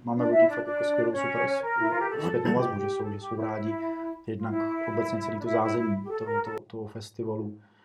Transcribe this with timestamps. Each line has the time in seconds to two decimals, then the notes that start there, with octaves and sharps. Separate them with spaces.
0.16 D4 D5
0.32 E4 E5
0.48 D4 D5
0.63 D4 D5
1.04 D5
1.12 C#4 C#5
1.49 C#5
1.61 A#4
1.78 E4
1.88 F4
1.98 G4
2.08 A4
2.56 G4
3.04 A4
3.21 G4
3.37 E4
4.38 F4
4.49 E4
5.39 D4
5.45 E4
5.61 E4
5.77 E4
6.04 G4
6.09 A4
6.20 A4
6.25 A#4
6.42 A4